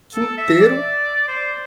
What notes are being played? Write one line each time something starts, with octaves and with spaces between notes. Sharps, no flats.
A4
E5
D5
C5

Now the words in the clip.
Quinteiro.